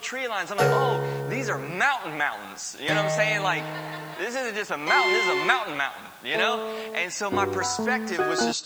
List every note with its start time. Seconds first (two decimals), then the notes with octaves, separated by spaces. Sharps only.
0.58 C#2 A#4 F#5
2.88 D#3 A4
4.88 F#4 A5 C6
6.34 A3
7.32 G2 F#4 G4
7.61 F#5 B5 E6
7.79 A3 A#5
8.19 F#4 D#5 F#5 D#6 G#6
8.38 A#3 F4 G#5 F#6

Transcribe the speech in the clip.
tree lines. I'm like, oh, these are mountain mountains. You know what I'm saying? Like, this isn't just a mountain, this is a mountain mountain, you know? And so my perspective was just